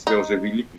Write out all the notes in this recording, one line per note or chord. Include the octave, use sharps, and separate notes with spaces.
D#4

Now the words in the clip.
себя уже великой